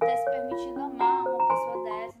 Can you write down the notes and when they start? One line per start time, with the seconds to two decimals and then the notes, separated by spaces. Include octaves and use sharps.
0.01 A#4 F5 G#5
0.27 C#5
0.51 F4
0.76 C#4
1.01 F#4 F#5 A#5
1.26 C5
1.40 A#5
1.50 C5 G#5 C6
1.75 F#4
1.91 C6